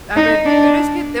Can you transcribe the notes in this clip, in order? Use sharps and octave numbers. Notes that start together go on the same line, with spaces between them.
D#4
D4